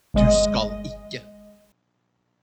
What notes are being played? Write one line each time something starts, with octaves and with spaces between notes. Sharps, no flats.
G1 G#3 D#5